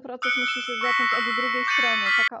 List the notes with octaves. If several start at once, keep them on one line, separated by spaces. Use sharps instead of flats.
D#6 E6 F#6 C#7 D7 G7
E6 E7
C#6 E6 A#6 B6
D#6 E6 C7
D6 G6 A6 C#7 D#7 F#7
D6 F6 A6 B6 C7 F#7